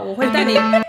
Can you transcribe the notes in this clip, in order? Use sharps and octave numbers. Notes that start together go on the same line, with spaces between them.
A3 A4
C5
A3 A4